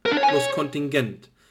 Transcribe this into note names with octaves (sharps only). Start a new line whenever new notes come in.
A#4
D4
C#5
G#5
C#5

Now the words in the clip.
bloß kontingent.